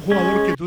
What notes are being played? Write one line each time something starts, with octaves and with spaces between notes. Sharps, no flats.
G#3 C#4